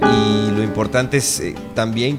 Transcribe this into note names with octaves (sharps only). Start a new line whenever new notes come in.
C#3 G#3 G4 G#5 D6 F#6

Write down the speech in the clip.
y lo importante es eh, también